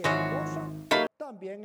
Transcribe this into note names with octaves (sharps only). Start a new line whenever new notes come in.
G#1 E3 F3 G#3 F#4 C#5 E5
F#3 A3 A#3 D#4 G4 A#4 F5 B5